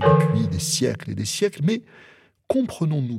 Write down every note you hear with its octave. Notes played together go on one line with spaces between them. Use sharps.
D3 E3 A4 A#4 C#5 G#5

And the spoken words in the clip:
depuis des siècles et des siècles, mais comprenons-nous